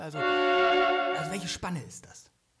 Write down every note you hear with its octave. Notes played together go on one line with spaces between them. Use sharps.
D4 F#4 C#5 F5 F#5